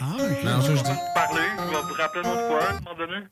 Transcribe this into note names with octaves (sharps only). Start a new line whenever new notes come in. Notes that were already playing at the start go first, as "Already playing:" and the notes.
C#4
C#4
F4
A5
G4
F3
D#6
A#3
G4